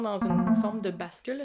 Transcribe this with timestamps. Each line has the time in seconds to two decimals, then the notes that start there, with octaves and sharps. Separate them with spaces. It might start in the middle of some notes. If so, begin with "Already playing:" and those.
0.22 A#3
0.30 F3
0.39 A#3
0.47 A3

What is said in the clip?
dans une forme de bascule.